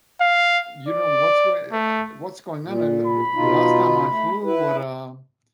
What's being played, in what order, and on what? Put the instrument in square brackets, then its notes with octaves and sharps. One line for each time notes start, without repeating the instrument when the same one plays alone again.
[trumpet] F5
D5
A3
[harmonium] A#2
[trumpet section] B5
[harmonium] B2 D#4 F4
A3
E4 B4